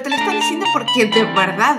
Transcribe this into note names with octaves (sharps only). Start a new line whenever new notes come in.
A5
A3 D4 A#5
A5
A#5
C#3 A#5
B5
E3 G3 C4 B5
A#5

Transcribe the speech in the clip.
te lo están diciendo porque de verdad